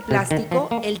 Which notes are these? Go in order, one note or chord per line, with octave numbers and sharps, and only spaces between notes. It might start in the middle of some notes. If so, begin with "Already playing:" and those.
C3
D#3
F3
A#3